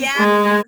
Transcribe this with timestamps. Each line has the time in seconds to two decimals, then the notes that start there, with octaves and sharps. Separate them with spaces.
0.17 G#3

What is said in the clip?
Yes.